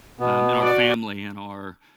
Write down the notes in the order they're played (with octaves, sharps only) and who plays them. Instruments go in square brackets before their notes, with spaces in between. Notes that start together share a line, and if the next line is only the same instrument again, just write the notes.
[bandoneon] B2 B3
[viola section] F#4 D5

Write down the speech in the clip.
um, in our family, and our,